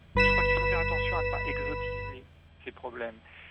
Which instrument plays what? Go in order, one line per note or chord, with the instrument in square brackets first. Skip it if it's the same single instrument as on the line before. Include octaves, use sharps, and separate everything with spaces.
[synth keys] G1 B4 B6 E7